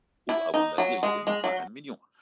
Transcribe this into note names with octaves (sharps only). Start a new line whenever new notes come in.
E4
D#4
F#3
G#3
G#3
F#3